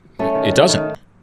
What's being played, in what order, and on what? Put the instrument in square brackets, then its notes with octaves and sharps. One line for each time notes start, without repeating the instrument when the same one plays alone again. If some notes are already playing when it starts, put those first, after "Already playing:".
[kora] A3 [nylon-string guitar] C#4
[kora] D#3
A3
D#3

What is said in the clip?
it doesn't.